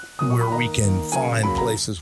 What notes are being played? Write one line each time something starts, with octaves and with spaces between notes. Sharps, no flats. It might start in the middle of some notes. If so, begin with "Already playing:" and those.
Already playing: F#6
A#2 F#3 A#3 D#6
C#6
B5
D#3 A#3 A#5
D#3 A#3
C#3 F#3 A#3 G#5
C#3 F#3 A#3 B5
A#5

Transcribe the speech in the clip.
where we can find places